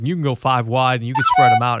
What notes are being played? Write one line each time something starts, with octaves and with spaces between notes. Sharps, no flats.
A5
F#6
E6
B5
F#5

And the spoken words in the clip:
And you can go five wide and you could spread them out.